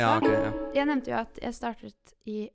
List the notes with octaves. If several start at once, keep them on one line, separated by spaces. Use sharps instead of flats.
C#4 D#4 E4 A4 C#5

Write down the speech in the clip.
ja, okay, ja. Jeg nevnte jo at jeg startet i